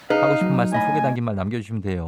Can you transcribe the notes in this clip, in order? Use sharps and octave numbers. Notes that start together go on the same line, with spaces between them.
D#4 G#4 B4 F5
F#3
A2 D#5 G#5 B5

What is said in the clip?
하고 싶은 말씀 소개 담긴 말 남겨주시면 돼요.